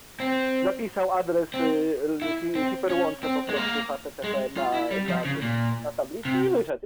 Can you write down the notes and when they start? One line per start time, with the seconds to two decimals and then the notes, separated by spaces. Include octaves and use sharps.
0.20 C4
1.54 C4
2.22 E4
2.55 C4
2.90 C#4
3.23 C4
3.49 G#3
3.56 A#3
4.24 G#3
4.57 F4
4.74 E4
4.91 G3
5.08 F3
5.25 C#3
5.42 A#2
6.25 C3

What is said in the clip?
napisał adres y, hi, hiperłącze po prostu HTTP na, na tym, na tablicy i wyszedł.